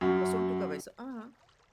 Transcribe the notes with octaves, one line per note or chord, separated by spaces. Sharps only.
F#2 F#4